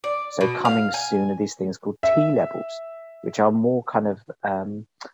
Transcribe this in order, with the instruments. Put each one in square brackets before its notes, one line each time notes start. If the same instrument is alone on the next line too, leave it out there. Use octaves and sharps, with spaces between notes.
[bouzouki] D5
B2
F5
G#5
[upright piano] E5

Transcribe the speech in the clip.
So coming soon are these things called T levels, which are more kind of um,